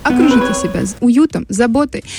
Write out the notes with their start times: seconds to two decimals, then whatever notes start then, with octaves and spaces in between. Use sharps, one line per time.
0.10 B3
0.20 C4
0.31 B4
0.41 C#5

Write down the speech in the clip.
Окружите себя уютом, заботой.